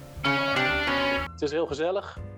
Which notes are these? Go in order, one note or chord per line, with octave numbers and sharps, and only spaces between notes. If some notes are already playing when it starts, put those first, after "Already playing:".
C#3 C#4
C3 D4
B2 C#4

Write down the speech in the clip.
eh, het is heel gezellig.